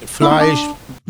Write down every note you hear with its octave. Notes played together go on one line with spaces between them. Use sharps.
E4
D#4
D4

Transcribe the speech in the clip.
Fleisch,